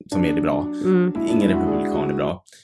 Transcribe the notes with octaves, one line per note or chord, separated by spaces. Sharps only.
F#3 D4
F#3
F#3
F#3
G#3 E4
D4
G#3 E4
F#4
D4 G#4
F#4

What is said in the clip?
som är det bra. Mm. Ingen republikan är bra.